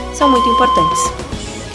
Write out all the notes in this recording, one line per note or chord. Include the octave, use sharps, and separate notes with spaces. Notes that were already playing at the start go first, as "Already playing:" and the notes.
C6